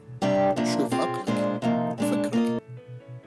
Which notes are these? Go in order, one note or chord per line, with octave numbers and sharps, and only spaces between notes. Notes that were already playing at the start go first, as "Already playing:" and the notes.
C3 G3 D4 G4 D5
C3 F3 A#3 D4
C4 F4 G#4
A#2 G#3 D4 F4 C5
C3 F3 A#3 D#4
A#2 G#3 D4
A#3 F4 C5 D#5